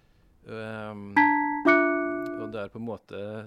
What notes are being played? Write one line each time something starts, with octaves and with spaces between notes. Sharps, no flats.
D4 A5 A#5 G#6 B6
D4 F4 E5 D6 F#6 C#7